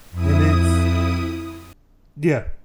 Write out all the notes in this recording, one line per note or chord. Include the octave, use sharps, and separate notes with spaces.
F2 E4 D#6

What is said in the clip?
and it's yeah,